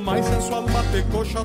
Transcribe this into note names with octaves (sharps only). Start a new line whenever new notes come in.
F#3 A#3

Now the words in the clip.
mais sensual bate coxa